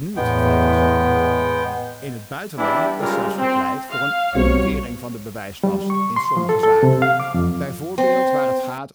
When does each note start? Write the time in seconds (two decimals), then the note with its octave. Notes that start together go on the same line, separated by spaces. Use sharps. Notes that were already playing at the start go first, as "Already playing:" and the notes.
0.16 E2 A2 G#3 B3 G5
2.58 E2 E3 G3 D4 E4 G4
3.00 C#3 G3 G#3 F4 A#4
3.38 C4
3.90 F5
4.35 B1 G3 C4 F#4 C#5
5.63 G3
5.90 C#6
6.16 C6
6.37 F3
6.49 A4
6.63 A4
6.83 C3
7.02 F5
7.20 D6
7.34 F2
7.98 C4